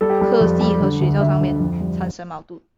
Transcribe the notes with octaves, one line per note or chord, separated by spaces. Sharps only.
G3 A4
G4
G3 A4
F2 A4
G3
D3
D2
D2 E5
D2
F2
G3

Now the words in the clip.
科系和学校上面产生矛盾，